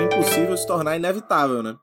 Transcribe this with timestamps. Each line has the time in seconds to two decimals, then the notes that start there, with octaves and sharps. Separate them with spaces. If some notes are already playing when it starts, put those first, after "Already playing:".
Already playing: A2 B4 D5
0.11 G5
0.21 G3
0.27 E5 G5